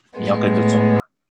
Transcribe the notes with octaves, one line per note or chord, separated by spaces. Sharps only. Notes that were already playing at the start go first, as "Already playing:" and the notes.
A2 G#3 B3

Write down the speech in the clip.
你要跟着走吗